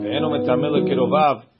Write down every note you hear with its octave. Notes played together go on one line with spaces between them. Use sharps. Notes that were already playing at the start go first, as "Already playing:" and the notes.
Already playing: G#2
B3
D#3
F#3